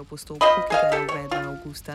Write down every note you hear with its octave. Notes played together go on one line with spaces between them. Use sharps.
C4 F4 D#5 B5
G#4 D#5 F5
G4 A4
C#5
F4